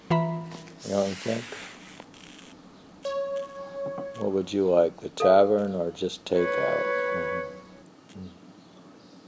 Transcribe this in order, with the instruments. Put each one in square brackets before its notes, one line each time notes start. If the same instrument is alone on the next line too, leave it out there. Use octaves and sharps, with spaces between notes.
[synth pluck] E3 F4 E5 A#5 B5 B6
[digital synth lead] C#5
[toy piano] A4 F5
[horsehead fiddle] B4 C#5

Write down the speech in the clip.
You don't think? What would you like, the tavern or just takeout?